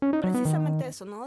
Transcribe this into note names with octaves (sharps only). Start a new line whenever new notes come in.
C#4
D#4
F#3
B3
D#3